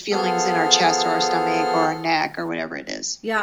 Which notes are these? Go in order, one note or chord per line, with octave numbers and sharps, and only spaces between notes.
F3 B3 G#4 A4 F6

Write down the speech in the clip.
feelings in our chest or our stomach or our neck or whatever it is yeah